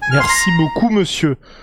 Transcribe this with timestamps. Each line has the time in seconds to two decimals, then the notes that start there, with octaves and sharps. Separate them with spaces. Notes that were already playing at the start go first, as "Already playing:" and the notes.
0.02 G#5
0.11 F6
0.20 C6
0.29 A#5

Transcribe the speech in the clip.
Merci beaucoup, monsieur.